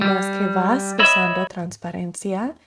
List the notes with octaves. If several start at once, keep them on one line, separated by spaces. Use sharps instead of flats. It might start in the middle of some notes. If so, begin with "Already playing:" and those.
G3
C#5 D#5 E5 B5